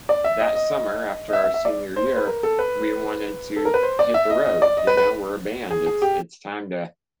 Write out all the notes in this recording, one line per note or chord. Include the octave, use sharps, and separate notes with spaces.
D5
E5
D#5
D#5
D#5
E5
E5
E5
D5
C5
C5
B4
A#4
A4
B4
A4
A#4
B4
C5
D5
E5
D#5
D#5
D5
D#5
B4
B4
G#4
G#4
G4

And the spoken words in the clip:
that summer after our senior year, we wanted to hit the road. You know, we're a band. It's it's time to